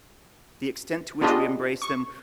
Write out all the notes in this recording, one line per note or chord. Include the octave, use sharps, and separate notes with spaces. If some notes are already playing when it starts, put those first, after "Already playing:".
B3 D4 F4 G4 G#4 D#5
C#6